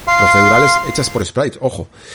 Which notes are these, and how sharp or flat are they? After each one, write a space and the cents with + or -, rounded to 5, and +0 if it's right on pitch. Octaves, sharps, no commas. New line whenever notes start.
F5 -10 C6 +0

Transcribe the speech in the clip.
procedurales hechas por sprites, ojo,